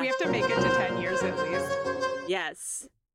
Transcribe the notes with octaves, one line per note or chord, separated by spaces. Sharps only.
C5
C2 A#2 F#3 A#4
C5
A#4
C2 A#2 F#3 C5
C2 A#2 F#3
C#5
C5
F#2 C#3 F#3 A#4
C5
F#2 C#3 F#3 C#5
C#5
F#2 C#3 F#3 C5
C5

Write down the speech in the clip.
We have to make it to ten years at least. yes.